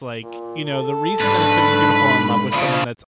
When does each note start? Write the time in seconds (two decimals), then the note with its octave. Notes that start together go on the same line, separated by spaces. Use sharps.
0.23 A#2
0.65 A4
1.20 G#2 D4 B4 B5
2.53 C#3 F3 D4 F4